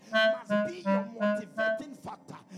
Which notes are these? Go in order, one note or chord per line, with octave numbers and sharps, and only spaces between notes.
A3
G#3
G3
G#3
A3